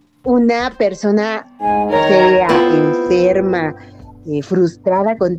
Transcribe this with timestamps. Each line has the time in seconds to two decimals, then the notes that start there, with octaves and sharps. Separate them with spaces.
1.61 G#2 G#5
1.91 D#3 A#4 C#5 A#5
2.49 B3 C4 E4 F4